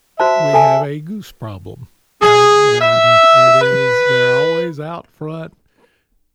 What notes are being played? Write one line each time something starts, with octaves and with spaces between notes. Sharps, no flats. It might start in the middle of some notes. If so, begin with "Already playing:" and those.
F#4 C5 E5 A5
A4 G#5 A5
G#4
E5
B4